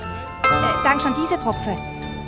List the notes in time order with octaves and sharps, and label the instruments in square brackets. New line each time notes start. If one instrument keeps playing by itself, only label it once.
[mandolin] C5 [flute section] D#6 [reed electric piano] E6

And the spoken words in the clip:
Äh, denkst du an diese Tropfen?